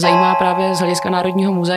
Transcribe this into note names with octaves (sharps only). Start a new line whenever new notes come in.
C#5 E5 F#5 G#5 A5 C6